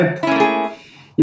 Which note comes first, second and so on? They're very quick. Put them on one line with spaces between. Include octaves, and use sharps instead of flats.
E4 C#4 A#3 A3 G#4